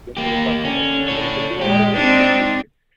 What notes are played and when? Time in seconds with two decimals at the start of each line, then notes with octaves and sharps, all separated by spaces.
0.17 A#3 G4
0.65 D3 C#4
1.08 A4 C#5
1.61 A#2 G#3 G4
1.96 C4 D4 D#4